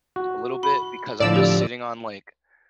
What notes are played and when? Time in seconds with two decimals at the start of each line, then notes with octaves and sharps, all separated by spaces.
0.16 F#4
0.63 B5
1.20 A2 D3 F3 D5 E6
1.36 G4